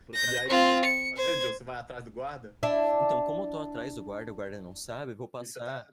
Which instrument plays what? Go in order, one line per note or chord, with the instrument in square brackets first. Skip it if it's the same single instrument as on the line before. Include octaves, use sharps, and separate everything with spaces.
[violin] G6 A#6
C4 F4
C#7
C5 G#6
[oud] D4 E4